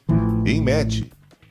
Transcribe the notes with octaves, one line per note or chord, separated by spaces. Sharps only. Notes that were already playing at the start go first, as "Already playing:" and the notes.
A1 A2 E3 F3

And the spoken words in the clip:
Em Mete,